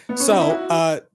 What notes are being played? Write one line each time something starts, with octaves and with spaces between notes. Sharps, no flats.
B3
C#4
D#4
E4
F#4